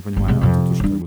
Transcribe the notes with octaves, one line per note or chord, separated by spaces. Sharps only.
G1
C3 G#3
F2 C3
G3 D4